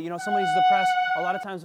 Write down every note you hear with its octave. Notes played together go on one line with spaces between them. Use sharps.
F#5